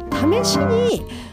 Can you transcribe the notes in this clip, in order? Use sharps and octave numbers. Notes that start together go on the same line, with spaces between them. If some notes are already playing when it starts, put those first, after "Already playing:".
G2 C6
E3 G3
G2 C6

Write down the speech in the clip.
試しに